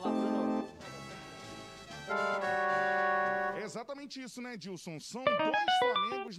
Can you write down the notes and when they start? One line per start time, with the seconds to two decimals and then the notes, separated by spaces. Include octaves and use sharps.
0.05 A3 C4 D#4 G4
2.09 G3 G#3 A4 F5
2.42 F#4 C#5
5.27 D5
5.39 D#4
5.54 G#5
5.68 F#5
5.82 B4
5.96 D6
6.12 G4